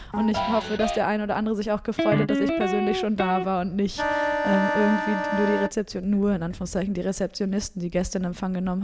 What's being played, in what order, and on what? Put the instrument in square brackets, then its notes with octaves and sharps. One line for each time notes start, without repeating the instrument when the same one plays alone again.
[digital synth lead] G#3 [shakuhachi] A#5
[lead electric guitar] G2 F#3 [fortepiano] E5 G5 [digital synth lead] F5 [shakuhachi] B5
[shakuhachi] A4 [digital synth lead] F#6
[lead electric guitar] F4 G4 [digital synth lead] D#5 [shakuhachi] F5
[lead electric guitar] E4
D3 G#3
C#4
E4
F#4
F#4
[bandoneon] D4 D#4 D5